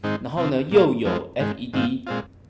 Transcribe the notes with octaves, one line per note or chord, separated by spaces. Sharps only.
G#2 D#3 G#3 C4 D#4
C3 F3 C4
A#2 A#3 F4
F2 F3 G#3 C4
G#2 D#3 G#3
G#2 D#3 C4 F4
A#2 G#3 C4 F4